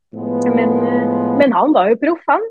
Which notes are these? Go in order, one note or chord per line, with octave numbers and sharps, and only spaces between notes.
A2 F3 G#3 B3